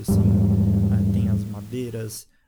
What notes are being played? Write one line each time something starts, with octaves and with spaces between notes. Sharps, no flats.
E2 G#2 G3